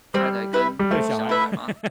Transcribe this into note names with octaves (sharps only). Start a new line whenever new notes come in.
G3 C4
E4 B4 E5
G3
A3 C4
E4 B4 E5